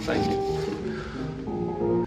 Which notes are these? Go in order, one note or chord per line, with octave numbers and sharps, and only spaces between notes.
D#2 G4
D#3 G#4
D2
C3 D#3
A#1 G#4
G#4
A#2 F3 A#4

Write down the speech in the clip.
Thank you.